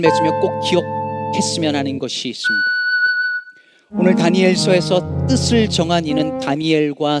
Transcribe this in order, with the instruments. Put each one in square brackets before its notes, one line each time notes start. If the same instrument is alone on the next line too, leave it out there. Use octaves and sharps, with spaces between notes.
[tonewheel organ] G#2 D3 A3 [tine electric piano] C5 [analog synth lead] A5
[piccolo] F#6
[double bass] G#3 A#3
D#3
F2 C#3
C4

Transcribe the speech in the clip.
맺으며 꼭 기억했으면 하는 것이 있습니다. 오늘 다니엘서에서 뜻을 정한 이는 다니엘과